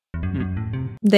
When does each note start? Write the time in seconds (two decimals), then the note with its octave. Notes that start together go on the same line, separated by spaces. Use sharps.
0.14 E2
0.23 F#2
0.40 F#2
0.57 A2
0.73 C3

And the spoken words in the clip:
Mm. Det